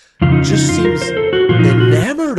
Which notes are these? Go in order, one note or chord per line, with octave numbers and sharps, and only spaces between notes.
F2 C#3 F3 F4
D#4
D#4
F4
A#4
C5
A4
F#4
A#2 F3 F4
D#4
F4
F#4